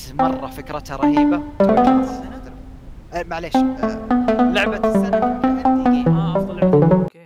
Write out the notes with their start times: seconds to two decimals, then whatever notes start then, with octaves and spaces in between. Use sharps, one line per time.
0.19 C4
1.03 D4
1.17 D4
1.60 G3
1.69 A3
1.77 B3
1.87 C4
3.55 C4
3.83 A3
4.11 B3
4.28 A3
4.39 B3
4.66 A3
4.83 A3
4.95 G3
5.13 A3
5.22 B3
5.44 C4
5.65 C4
5.86 B3
6.06 E3
6.35 G3
6.62 F#3
6.73 D3
6.82 E3
6.91 F#3